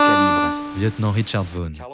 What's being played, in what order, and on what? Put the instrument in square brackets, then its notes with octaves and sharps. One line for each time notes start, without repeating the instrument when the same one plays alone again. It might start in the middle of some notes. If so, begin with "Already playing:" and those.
Already playing: [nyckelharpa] D4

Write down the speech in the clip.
calibre. Lieutenant Richard Vaughn.